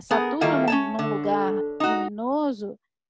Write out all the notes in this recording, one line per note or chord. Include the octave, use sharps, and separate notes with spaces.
B3 G#4 A#4
D#3 G3 A3 A#3 E4 F4
C#4 C#5 A5
D3
D#4 F#4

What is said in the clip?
Saturno num, num lugar luminoso,